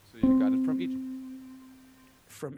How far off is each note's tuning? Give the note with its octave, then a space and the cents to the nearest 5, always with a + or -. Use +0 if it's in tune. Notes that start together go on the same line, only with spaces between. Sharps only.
C4 -5